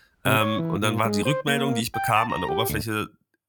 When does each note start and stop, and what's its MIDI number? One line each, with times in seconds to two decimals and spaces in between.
0.25 0.36 48
0.41 0.58 73
0.59 0.77 52
0.82 0.98 46
1.05 1.23 56
1.25 1.40 72
1.47 1.80 58
1.94 2.10 79
2.16 2.26 81
2.30 2.48 82
2.49 2.68 67
2.69 2.81 38